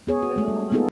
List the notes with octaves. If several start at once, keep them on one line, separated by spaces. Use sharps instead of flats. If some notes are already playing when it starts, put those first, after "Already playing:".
B3 G#4 C#5
F#4
G#3 A3
G3
A#3 B3 D#4 F4 G#4 A4